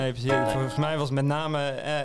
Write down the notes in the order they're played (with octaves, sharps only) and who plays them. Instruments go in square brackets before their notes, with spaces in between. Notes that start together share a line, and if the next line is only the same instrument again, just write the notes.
[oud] C#4 D#4 [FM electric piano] E5 G#5